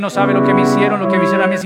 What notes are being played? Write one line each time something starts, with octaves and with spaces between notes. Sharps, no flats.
C#3 G3 B3 E4 F#4
G3 E4 C#5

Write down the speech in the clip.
no sabe lo que me hicieron, lo que me hicieron a mí es